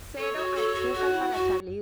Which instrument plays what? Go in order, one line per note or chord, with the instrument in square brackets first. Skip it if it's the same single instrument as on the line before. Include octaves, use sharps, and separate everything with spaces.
[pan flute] A4 [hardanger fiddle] C#5
[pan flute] F#4
[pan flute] A4 [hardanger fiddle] C#5
[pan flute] F#4
[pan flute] F#4 [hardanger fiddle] F#5
[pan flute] E4
F#4